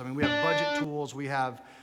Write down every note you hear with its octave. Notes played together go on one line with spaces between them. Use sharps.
D4